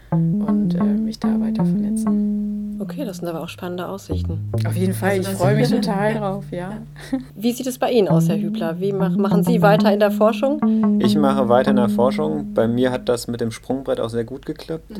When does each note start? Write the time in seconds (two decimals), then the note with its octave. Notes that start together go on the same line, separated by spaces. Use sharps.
0.12 E3
0.33 G#3
0.48 G#3
0.65 F3
0.80 G#3
0.96 A3
1.24 A3
1.59 F3
1.75 G#3
1.90 A3
2.07 G#3
2.85 F3
3.48 G#2
3.64 A2
3.80 B2
3.95 G#2
4.11 F2
4.33 G#2
4.54 A2
5.43 C3
5.53 D3
5.69 G#3
5.85 F3
6.00 D3
7.89 C3
8.10 E3
8.31 G#3
8.52 A3
8.68 F3
8.84 D3
9.00 F3
9.16 G#3
9.31 F3
9.47 F3
9.62 E3
9.79 G#3
10.41 A3
10.62 A3
10.83 G#3
11.04 G#3
11.67 G#3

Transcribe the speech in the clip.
und äh, mich da weiter vernetzen. Okay, das sind aber auch spannende Aussichten. Auf jeden Fall, also ich freue mich total drauf, ja. Wie sieht es bei Ihnen aus, Herr Hübler? Wie mach, machen Sie weiter in der Forschung? Ich mache weiter in der Forschung. Bei mir hat das mit dem Sprungbrett auch sehr gut geklappt.